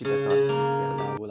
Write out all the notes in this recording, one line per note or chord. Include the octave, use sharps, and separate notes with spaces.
C#3
C#3
A#3
G4